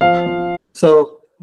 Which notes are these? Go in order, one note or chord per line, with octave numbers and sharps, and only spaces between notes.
F3 F5
F3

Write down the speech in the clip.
So